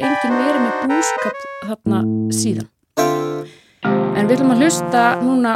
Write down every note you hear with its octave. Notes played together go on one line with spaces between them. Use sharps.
D5 G5 G#5 B5
D4 D#4 F#4 C5
A4 B4 G5 A#5
B4 C5 D#5
C#5
A2
D3 C4 F4 E5 F5 G5
D#2 C3 F3 G#3